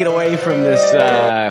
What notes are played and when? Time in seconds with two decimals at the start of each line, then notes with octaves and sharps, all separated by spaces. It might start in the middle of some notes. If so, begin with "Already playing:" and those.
Already playing: E5
0.09 D#3
0.25 E3
0.34 F3
0.42 F#3
0.50 G3
0.75 D#5
0.83 D5
1.00 B3 D5
1.08 A#3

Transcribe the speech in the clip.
it away from this, uh,